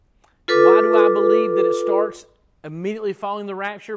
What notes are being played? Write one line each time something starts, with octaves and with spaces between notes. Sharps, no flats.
F4 A4 B4 D6